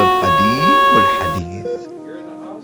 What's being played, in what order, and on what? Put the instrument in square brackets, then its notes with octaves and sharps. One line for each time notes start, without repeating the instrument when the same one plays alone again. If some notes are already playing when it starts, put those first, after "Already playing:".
Already playing: [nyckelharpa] F#4
C#5
C#5